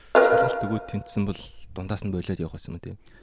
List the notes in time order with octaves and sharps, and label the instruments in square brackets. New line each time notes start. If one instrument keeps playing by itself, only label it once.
[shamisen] A#4 B4 F5